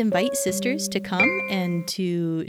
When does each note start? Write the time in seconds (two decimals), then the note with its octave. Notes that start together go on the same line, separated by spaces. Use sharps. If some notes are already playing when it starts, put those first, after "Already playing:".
0.12 C#5
0.49 G3
1.20 C5 C7 D7